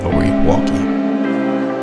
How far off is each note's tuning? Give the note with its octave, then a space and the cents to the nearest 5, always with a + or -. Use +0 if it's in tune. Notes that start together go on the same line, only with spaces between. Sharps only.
G#3 +0 C#4 -15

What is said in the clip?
Lori Walke.